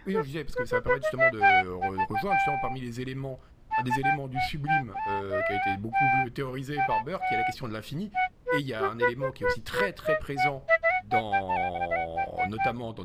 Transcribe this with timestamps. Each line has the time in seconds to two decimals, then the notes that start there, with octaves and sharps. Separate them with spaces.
0.13 A4
0.56 B4
0.71 B4
0.87 B4
1.03 D#5
1.18 E5
1.41 G5
1.50 F#5
1.81 G5
1.98 A5
2.14 G5
2.29 G5
3.71 A5
3.90 A5
4.03 G5
4.35 F#5
4.67 G5
4.94 G5
4.99 A5
5.31 D#5
5.41 E5
5.51 F#5
5.62 G5
5.93 G5
6.77 G5
6.89 A5
7.20 F#5
8.15 F#5
8.47 B4
8.79 G4
9.00 B4
9.21 C5
9.42 B4
9.74 B4
10.06 D#5
10.37 F#5
10.69 E5
10.83 E5
10.90 F#5
11.11 F#5
11.32 G5
11.49 A5
11.57 F#5
11.63 G5
11.74 F#5
11.80 G5
11.90 E5
11.96 F#5
12.16 G5
12.38 F#5
12.58 G5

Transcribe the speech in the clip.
Oui, non, je disais, parce que ça va permettre justement de rejoindre, justement, parmi les éléments, un des éléments du sublime euh, qui a été beaucoup théorisé par Burke, qui est la question de l'infini. Et il y a un élément qui est aussi très, très présent dans, notamment dans